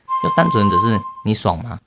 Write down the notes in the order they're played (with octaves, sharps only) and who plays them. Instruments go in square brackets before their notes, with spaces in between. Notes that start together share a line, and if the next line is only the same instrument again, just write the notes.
[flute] C6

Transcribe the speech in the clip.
就单纯只是你爽吗？